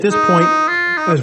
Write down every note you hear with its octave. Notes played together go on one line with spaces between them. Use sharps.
D#4
D#4
F4
D#4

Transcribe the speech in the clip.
this point, as